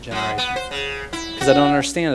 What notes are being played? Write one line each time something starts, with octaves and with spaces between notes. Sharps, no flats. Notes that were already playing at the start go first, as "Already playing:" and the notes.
F#2
B3
C5
C#3
E4
F#4